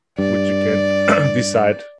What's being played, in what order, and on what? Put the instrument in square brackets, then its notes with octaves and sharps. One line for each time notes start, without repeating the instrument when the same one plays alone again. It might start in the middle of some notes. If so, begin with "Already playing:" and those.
[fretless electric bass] G2 [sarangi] D5